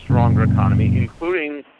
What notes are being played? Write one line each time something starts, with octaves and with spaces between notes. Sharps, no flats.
F#2 A#2 C#3